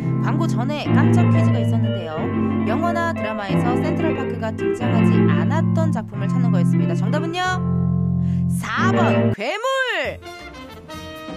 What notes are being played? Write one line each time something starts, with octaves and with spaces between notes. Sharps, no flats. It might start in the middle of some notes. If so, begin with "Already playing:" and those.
Already playing: C3 E3 A3
A2 E3 A#3 D4 F4
E4 G4
A4 C5
C5 E5
A#4 D5
A#4 D5
A#4
G2 D3 A3 C4 F4 A4
E4 G4
D4 F4
E4
D4 F4
A#4 D5
C5 E5
G2 E3 A3 C4 D4 F4
E4 G4
D4 F4
E4 G4
C5
G4 A#4
E4 G4
A2 F3 A3 C4 D4
F4 A4
E4 G4
D4 F4
C3 F3 C4
E4
D4 F4
A4
E4 G4
F2 C3 A4
A2 G3 A#3
A#4 D5
E5
A#4 D5